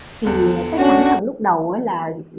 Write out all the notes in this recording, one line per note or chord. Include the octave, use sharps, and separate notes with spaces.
E2 D3
C#4 D4 F#4